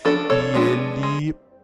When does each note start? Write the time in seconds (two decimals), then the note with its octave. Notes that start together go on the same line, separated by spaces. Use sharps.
0.05 F3 B3 D4 F#4 A4
0.30 A4 C#5
0.54 F3 G#3 B3 D4
1.03 G#3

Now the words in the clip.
e ele